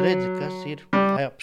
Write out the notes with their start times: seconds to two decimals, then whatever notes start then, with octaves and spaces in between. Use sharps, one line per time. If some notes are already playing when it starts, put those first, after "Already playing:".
Already playing: F#3
0.93 G3